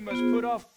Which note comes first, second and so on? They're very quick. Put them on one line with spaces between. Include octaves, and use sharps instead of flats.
C5 B3 F4 G#4